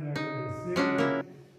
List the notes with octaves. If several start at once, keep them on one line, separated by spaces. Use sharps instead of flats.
D#4
G#3 C#4 D4 F#4
A#3 E4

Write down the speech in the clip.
né, agradecendo.